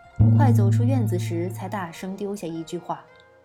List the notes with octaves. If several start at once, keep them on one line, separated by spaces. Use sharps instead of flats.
A2 G#3 A#3